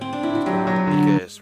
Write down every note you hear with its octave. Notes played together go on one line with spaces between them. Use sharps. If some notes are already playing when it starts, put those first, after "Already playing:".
C4
D4
E4
F#4
F#3 G4
F#3
D3